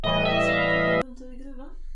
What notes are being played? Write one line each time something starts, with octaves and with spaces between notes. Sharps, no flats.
A2 E3 G3 D#5
E5
F5